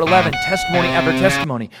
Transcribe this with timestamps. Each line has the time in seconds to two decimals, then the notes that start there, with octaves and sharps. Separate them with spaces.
0.07 A2
0.33 F#5
0.74 C3
1.29 C#3